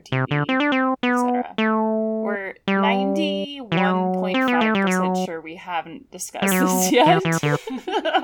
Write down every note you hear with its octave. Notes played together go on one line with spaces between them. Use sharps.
C3
D3
C4
D4
C4
B3
A3
G3
E3
F#3
C4
B3
A3
G3
F#3
G3
F#3
E3
E3
D3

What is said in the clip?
TV, etc. We're 91.5% sure we haven't discussed this yet.